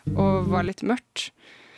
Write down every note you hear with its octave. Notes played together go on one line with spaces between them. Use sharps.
G1 G2 D3 D#3
G3
G3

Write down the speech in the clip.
og var litt mørkt.